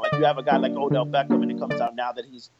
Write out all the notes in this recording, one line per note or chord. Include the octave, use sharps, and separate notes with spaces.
D#5
D3 D5
F#3 A#3 D4
D3
F#3 A#3 D4
D3 D5